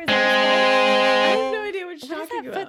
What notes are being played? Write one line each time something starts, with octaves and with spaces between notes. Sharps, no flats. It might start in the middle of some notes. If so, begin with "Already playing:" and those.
G#3 C4